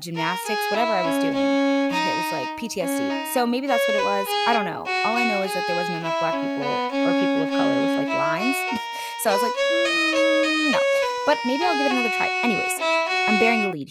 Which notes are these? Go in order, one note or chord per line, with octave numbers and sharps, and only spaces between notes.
A#4
G#4
E4
C#4
C#4
D#4
C#4
D#4
C#5
B4
G#4
F#4
F#4
G#4
E4
C#4
B3
C#4
C#4
E4
F#4
A#4
B4
C#5
D#5
C#5
D#5
C#5
B4
A#4
G#4
F#4
E4
F#4